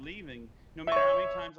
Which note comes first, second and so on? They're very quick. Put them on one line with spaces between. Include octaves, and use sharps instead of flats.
E5 C#6 C#5